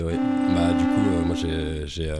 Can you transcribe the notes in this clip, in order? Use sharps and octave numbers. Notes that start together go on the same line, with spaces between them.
C4 D4